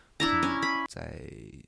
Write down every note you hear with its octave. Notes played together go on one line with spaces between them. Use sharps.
D4 E4 A#5
C#4
B5